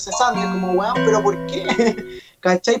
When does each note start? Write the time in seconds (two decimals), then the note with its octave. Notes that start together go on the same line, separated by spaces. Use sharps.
0.12 D#5 F5 A5 A#5 C6 C#6
0.34 F#3 A#3 G4 F5 C#6 E7
0.95 E3 C4 B4 C#5 A#6
1.64 F#4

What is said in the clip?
cesante, como weón, pero ¿por qué? ¿Cachai?